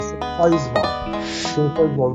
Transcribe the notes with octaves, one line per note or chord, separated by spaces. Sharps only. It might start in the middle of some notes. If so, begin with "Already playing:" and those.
Already playing: G#3 G#4
B3
G#3
D#5
B3 D5
G#3
B3
G#3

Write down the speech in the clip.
Você faz mal. Você faz mal.